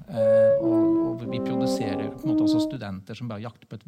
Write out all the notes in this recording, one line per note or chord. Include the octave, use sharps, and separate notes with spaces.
C#5
E4
G3 C4
G#3 B3 C#4 G4
D#4